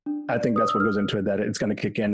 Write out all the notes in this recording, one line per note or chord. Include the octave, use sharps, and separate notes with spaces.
D4
D5
B4 D#6
E6
A#4 F6